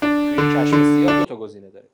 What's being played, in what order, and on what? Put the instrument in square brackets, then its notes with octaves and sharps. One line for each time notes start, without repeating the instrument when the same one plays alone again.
[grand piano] D4
D3
D3
D4